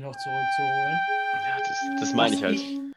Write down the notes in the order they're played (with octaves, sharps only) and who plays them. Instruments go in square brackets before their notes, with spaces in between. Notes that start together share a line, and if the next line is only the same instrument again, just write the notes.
[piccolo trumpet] G5
[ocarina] G#4
C#4